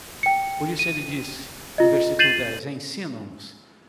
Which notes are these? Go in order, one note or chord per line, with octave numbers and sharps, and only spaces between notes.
G5 C#7
D#7
F4 D#5
G6 A6 C7 D#7 E7 F#7